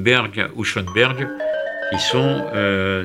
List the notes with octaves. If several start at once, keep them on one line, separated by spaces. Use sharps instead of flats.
C#6
C5
D4
D#5
C#5
E5
C#5
A5
A#4
D4
D5
D5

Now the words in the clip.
Berg ou Schoenberg, qui sont euh,